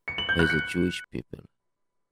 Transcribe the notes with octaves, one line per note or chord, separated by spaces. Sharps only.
C#7
F#7
G6
F#6
C#7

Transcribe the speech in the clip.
as a Jewish people